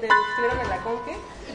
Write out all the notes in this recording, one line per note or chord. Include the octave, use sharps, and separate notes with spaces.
B5 C6 F#6 A6